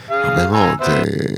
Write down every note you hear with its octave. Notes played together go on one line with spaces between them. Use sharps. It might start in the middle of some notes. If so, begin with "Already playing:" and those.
G#4 F5
G#5 A#5 E6
B3 C5 E5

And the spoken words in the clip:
הרבה מאוד, אה,